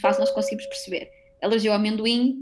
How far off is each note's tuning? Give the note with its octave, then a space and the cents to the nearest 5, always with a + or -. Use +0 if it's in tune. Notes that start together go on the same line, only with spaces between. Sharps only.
C#5 -15